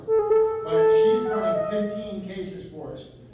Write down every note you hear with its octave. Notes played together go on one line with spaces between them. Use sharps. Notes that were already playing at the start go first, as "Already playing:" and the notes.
A4
G#4
A4
A4
F#5
E5
D#5